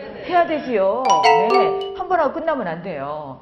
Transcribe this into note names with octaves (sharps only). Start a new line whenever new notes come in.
G5 B5
A4 F5 F#5 A#5 B6 E7
G4 F#5
F#7